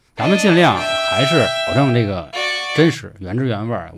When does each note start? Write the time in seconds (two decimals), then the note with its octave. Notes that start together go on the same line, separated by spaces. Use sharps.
0.18 D4 D#5
0.74 E5 G5
2.33 F#4 D5